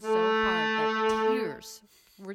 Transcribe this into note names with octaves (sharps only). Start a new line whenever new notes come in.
A3 A4